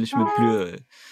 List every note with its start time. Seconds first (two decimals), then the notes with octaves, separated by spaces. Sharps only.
0.13 C#4
0.19 E4
0.25 G#4